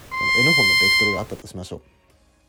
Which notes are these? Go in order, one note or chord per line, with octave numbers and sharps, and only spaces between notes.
C6